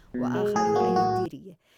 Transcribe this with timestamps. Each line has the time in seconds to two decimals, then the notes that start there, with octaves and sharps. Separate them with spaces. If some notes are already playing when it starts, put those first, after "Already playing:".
0.14 B2
0.35 G#3
0.56 A2 G#4
0.75 F#3 A#3 F#4
0.96 A2 F#4